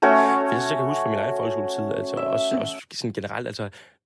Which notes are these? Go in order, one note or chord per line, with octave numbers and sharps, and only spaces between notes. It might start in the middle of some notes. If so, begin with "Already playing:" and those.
A3 C#4 F#4 C#5
E5